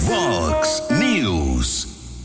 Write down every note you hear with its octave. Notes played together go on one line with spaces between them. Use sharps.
F4
D#4
D4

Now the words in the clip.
Vox News.